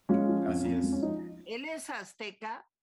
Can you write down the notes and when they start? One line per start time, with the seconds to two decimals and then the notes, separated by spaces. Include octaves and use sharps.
0.09 G#3 C#4 F4
0.29 F3
0.46 F2
0.65 F2
0.84 G#3
0.93 C#4
1.02 F3 D#4